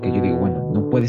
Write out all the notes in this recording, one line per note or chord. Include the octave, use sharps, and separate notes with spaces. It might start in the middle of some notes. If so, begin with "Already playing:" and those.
Already playing: B2
D3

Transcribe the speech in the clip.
que yo digo, bueno, no puede